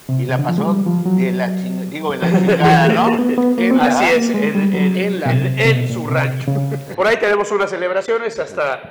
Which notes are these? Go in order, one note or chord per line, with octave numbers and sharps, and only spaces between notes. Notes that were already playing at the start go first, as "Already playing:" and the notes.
C3
C3
D3
F3
G#3
G3
F3
F#3
F3
F#3
F3
E3
A3
A#3
B3
B3
A#3
C4
B3
A#3
G#3
G3
F#3
B2
C3
C3
B2
A#2
C3
C#3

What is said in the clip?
y la pasó de la digo, en la chingada, ¿no? en Así es, en, en, su rancho. Por ahí tenemos unas celebraciones hasta...